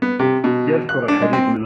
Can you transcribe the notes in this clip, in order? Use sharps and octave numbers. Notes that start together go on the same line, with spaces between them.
B3
C3
B2
F#6
D4
G#3
C4